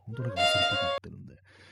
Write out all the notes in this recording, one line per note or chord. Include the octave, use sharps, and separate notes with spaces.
A#4
C5
C#5
D#5 F5
C5
C#5